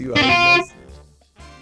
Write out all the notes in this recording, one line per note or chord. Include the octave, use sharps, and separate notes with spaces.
D4
C4
F4